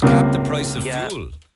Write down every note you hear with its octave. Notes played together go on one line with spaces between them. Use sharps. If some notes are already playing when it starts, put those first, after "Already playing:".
C#2 C3 A#3 F5